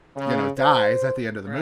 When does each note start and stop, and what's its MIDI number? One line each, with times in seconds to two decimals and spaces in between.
0.15 0.48 49
0.58 1.16 72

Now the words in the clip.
you know dies at the end of the Right.